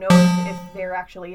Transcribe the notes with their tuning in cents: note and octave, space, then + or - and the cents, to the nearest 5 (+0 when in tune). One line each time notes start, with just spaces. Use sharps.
F3 +30